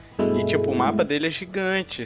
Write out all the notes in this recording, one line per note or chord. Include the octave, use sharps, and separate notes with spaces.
G2 B2 G#3 A3 E4